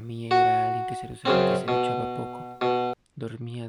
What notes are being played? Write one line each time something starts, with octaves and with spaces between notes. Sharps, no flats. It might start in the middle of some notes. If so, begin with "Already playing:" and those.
F#4
F#2 C#3 C4
B2
B2